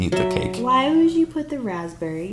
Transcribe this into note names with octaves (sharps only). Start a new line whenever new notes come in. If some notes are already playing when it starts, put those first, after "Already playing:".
F#3 E5